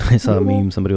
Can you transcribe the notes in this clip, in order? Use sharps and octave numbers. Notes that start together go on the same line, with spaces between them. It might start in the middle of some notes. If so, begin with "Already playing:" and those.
C4
F3
A4
G#4
C4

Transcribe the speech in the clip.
I saw a meme. Somebody